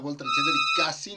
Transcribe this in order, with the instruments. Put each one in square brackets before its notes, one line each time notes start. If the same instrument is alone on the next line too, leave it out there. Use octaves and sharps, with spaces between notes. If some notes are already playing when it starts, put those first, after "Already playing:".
[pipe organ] D#6 E6